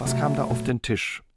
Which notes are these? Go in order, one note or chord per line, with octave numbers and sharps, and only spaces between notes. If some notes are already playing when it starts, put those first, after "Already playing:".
C3 F#3 A3 E4
B2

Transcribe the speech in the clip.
Was kam da auf den Tisch?